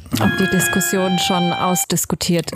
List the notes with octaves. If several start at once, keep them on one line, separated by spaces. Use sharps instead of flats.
F4 G#5
G5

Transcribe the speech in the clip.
ob die Diskussion schon ausdiskutiert